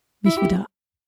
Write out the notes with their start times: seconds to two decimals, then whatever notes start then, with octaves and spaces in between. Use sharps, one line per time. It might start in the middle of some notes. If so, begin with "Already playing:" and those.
0.26 E4
0.37 G4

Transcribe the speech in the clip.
mich wieder